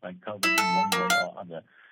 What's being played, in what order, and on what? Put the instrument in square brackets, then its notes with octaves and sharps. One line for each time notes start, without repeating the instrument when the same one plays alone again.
[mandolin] E4
A4
A#3
F5